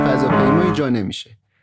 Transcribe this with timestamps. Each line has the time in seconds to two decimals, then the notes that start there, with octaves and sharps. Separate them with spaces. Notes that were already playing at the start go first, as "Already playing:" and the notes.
Already playing: D3 A3 D4
0.30 A1 G#2 G#3